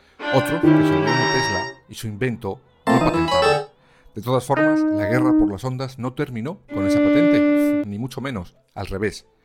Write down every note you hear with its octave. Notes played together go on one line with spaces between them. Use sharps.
D4 F4 G5
D#3 C#4 E4 G4
A#5
A3 A#3 C4 F4 A5
E3 D#4
E3 E4
C#5 G#5 B5
D3 G#4 A4 G5 E6
D#4
D4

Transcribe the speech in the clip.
otros que se olvidan de Tesla y su invento no patentado. De todas formas, la guerra por las ondas no terminó con esa patente, ni mucho menos, al revés.